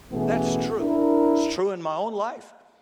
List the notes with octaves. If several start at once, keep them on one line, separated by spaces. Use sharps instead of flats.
A1 B2 E3 A3 B3 G#4
D4 E4 A#4